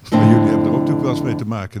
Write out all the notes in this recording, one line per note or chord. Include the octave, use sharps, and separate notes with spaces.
F2 A2 D3 C4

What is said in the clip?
Maar jullie hebben er ook natuurlijk wel eens mee te maken.